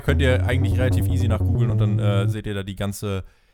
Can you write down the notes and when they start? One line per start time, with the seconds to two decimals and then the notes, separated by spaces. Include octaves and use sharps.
0.08 E2
0.30 F#2
0.52 F#2
0.62 G2
0.71 F#2
0.81 G2
0.91 F#2
1.00 G2
1.10 F#2
1.20 G2
1.29 F#2
1.40 F#2
1.55 B2
1.70 A2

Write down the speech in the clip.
Könnt ihr eigentlich relativ easy nach googeln und dann äh, seht ihr da die ganze